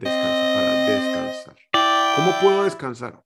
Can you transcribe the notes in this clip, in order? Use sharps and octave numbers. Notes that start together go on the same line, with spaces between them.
C4 D#5
E4 D5 G5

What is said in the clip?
descanso, para descansar. ¿Cómo puedo descansar